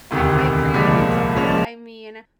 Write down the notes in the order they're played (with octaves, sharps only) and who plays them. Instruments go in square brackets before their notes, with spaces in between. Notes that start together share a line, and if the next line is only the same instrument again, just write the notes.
[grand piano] E1 D2 C3 D#3
C2 A#2 F3 G#3
A#2 F3 G#3 C#4